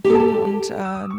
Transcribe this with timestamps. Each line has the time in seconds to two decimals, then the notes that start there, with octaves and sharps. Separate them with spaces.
0.04 G4
0.10 A4
0.15 A5
0.20 G4